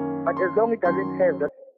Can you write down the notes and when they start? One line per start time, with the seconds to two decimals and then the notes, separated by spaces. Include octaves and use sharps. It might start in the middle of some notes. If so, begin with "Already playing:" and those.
Already playing: F#2 D#3 A#3 C#4
0.26 C#6
0.37 C6
0.85 F#2 D#3 F#3 C#4 C6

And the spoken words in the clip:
But as long as he doesn't have that